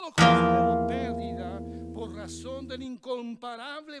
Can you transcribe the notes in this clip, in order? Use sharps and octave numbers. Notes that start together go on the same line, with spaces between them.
E2 F3 A#3 F4